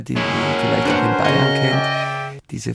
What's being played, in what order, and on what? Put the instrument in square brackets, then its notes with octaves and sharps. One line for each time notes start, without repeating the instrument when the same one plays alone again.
[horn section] G#3 E4 [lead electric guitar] A#3 C#5 [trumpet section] C#4 F#4 A#4
[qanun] D4 B4 F#5 [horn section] C5
[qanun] C#3 C#5 [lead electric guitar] D#5
[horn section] D5 E5 G5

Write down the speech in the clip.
die man vielleicht auch in Bayern kennt, diese